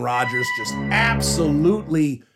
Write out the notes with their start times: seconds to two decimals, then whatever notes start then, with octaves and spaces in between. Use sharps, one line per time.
0.13 B5
0.67 C#2